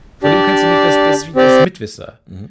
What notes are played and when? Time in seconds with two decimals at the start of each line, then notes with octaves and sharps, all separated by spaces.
0.23 D4 G4 D5
1.36 C4 G4 D5 G5